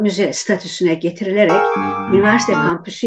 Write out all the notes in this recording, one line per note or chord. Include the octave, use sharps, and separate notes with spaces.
G#4 A#4 F5 G5 C#6 E6
G2 G#5 D6
D6
C2 F#2 A#2
G#5 C6 C#6 D#6
D#3 A#3 D4 A4 F6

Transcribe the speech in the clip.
müze statüsüne getirilerek üniversite kampüsü